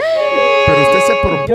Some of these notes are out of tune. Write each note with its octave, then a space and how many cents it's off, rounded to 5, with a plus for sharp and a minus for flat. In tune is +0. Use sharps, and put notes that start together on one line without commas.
G#4 +0 C#5 +0